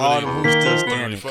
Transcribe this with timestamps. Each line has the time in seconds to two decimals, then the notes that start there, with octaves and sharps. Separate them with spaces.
0.24 E2
0.44 D#3 A#3 B6 G7
0.66 F3
0.86 B3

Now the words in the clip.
all really- them, who's still wasn't really standing?